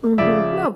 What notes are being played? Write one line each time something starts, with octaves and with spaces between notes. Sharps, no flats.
C#3 F3 D5 E5